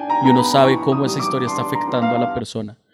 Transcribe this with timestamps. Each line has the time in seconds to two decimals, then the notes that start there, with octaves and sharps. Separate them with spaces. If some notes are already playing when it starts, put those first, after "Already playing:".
Already playing: D4 G5 G#5
0.10 A#5
0.24 B3 A#5
0.38 B5
0.64 E3 C#6
0.92 D#6
1.05 G3
1.19 D6
1.47 D4 C6
1.74 A#5
1.88 B3
2.02 F5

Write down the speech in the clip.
y uno sabe cómo esa historia está afectando a la persona.